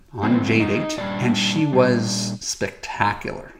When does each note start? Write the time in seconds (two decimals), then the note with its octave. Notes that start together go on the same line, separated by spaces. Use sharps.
0.23 D3 F3 G#3 C4 C5
0.60 D#4 D#5
0.98 A#2 G3 D4 D5
1.73 A#2 G3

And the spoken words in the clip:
on JDate, and she was spectacular.